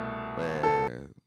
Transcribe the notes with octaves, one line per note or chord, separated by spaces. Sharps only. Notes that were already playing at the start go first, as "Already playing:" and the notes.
Already playing: C2 B2 A3
A4